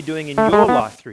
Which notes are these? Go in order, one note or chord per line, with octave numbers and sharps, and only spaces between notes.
A3
G#3
B3